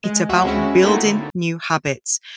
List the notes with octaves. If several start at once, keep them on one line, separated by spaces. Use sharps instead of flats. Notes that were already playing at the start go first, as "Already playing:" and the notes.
G#3
D2 F4 F#4 E5
G#3 C4 C#4 E4 F#4
A3 A#3 C4 D#4 E4 F#4
D3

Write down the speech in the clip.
It's about building new habits.